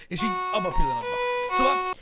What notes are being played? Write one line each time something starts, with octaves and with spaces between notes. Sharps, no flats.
F#4
A#5
B4
F#4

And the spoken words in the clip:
És így abban a pillanatban. Szóval